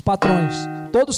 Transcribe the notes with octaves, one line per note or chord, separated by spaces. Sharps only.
D#3 F#4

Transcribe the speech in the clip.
patrões, todos